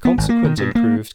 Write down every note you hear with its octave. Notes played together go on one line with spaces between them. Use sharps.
B3
G#1
A#3
D#3
G2
A#3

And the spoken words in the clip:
consequent improved